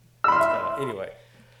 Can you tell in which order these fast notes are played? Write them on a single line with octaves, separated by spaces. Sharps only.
E6 B5 C6 F6 E5